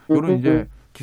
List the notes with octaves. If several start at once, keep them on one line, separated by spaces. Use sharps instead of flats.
D#3
F#3
D#3